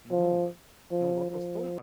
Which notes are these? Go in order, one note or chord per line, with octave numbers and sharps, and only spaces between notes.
F3
F3
F3